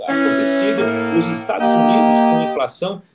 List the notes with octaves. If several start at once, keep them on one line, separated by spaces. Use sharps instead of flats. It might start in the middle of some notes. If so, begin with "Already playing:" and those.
E3 C#4
A2 A#3
A#3 G4 D#5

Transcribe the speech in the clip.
acontecido, os Estados Unidos com inflação.